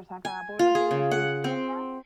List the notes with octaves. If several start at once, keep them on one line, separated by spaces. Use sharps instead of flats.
G#5
F4
G#4
C#3
F#5
C4